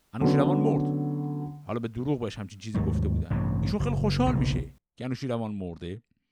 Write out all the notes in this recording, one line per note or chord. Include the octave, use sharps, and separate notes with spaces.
D3 F#3 B3 C#4
D#2 G#2 F#3 A3
A1 G2 C3
F#1
F#1 B1 C3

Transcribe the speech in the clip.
انوشیروان مرد. حالا به دروغ بهش همچین چیزی گفته بودن. ایشون خیلی خوشحال میشه که انوشیروان مرده.